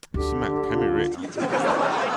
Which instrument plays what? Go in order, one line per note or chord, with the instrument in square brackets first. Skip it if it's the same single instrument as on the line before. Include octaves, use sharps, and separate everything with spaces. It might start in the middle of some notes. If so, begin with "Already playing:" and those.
[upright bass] D2 [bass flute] D3 [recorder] G4
[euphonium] F4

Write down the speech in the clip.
新买的凯美瑞啊，